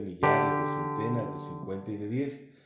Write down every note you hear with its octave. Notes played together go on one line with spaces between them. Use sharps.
D3 G4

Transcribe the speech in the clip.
millares, de centenas, de cincuenta y de diez.